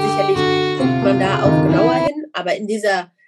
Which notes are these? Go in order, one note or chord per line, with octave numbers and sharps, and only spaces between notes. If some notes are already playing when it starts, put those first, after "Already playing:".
Already playing: D3 G4
D3 F#4
C3 F4
C3
C#3
D#3
E3 E4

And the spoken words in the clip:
Sicherlich guckt man da auch genauer hin, aber in dieser,